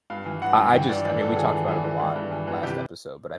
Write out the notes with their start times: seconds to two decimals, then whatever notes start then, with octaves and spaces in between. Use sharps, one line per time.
0.10 G2 F5
0.26 E3
0.42 G2 F#5
0.57 G2
0.73 E3 G5
0.89 G2 D5
1.05 E3 D5
1.21 G2 A4
1.36 E3 G#4
1.52 E3
1.68 E3
1.84 E3
2.00 E3
2.16 G2
2.31 E3
2.47 E3
2.63 C3 G4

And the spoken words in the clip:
I, I just, I mean, we talked about it a lot last episode, but I